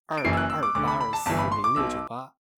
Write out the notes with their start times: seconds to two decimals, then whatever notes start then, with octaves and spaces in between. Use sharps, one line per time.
0.17 D7
0.25 F#1 F#2 E3 C7
0.33 E6
0.37 F#6
0.50 E6
0.63 D6
0.75 D2 D3 D6
0.87 B5
1.00 B5
1.13 A5
1.26 G1 G2 E3 A5
1.39 B5
1.52 C6
1.64 D6
1.76 B1 B2 E6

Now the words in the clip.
二二八二四零六九八